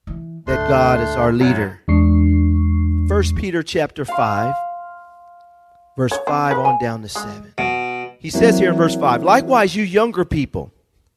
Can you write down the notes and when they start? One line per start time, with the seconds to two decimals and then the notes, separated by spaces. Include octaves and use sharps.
0.07 E3
0.47 D2 G#2 A3 D4 C6
1.41 F#2 E4 F#5
1.88 E2 G#3 D4 C#6 C7
4.08 F5 C6
6.11 C#5
6.27 C4
6.51 B4
6.65 G#5
7.15 G#3
7.58 B2
8.33 E3 F#3 A#3 C4 E4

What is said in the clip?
that God is our leader. 1 Peter chapter 5 verse 5 on down to 7. He says here in verse 5 Likewise, you younger people,